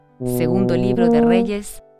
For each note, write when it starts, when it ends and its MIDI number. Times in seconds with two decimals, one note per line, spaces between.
0.22 0.92 47
0.97 1.43 58